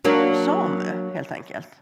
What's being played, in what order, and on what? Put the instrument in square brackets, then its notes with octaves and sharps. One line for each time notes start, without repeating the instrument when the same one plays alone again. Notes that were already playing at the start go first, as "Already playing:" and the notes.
[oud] F#3 A#3 D4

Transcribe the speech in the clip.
same, helt enkelt.